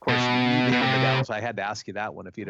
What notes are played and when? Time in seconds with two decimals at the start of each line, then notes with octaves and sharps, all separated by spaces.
0.09 B2
0.72 B2
0.81 C3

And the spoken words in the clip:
course, you being in the Dalles, I had to ask you that one if you'd